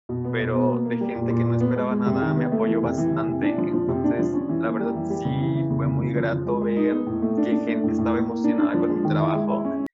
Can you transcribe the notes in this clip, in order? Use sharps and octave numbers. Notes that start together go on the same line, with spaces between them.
B2
B3
B2
B3
A#3
A#3
G3
A#2
A#2
A#2
B3
G#3
G#3
C3
D#3
B3
A3
E3
C3
E3
E3
C3
D4
F3
F3
C3
D4
F3
C#4
E3
A#3
G3
E3
G3
C#3
E3
E3
C#3
C#3
C#3
F3
F3
G#3
G#3
D#4
B3
A2
A3
D4
D4
A3
A2
A2
A#3
A#3
D4
D4
F3
G#3
D#3
E4
G#3
E4
C#4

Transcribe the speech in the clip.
pero de gente que no esperaba nada me apoyó bastante. Entonces, la verdad sí fue muy grato ver que gente estaba emocionada con mi trabajo